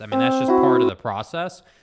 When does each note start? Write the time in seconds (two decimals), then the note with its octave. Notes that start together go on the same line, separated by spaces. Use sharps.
0.12 C4
0.48 E4 F#4